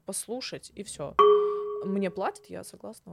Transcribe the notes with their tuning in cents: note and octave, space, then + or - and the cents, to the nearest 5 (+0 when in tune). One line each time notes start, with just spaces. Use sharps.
G#4 +0 C#6 +25